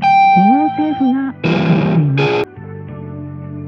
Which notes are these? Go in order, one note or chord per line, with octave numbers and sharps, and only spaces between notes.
G5
E3 G3 A#3 C#4 F4
D4 F4 G#4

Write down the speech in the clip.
日本政府がお送りしています。